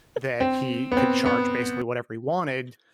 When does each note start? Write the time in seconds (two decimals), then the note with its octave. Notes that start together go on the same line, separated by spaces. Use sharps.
0.40 C4
0.92 B3
0.97 C4
1.26 B3